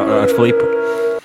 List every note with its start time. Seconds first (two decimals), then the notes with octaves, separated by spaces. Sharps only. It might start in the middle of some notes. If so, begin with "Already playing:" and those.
Already playing: C#4 E4
0.09 B4
0.22 B4
0.30 A#4
0.44 B4
0.50 A#4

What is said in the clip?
ar, flipu.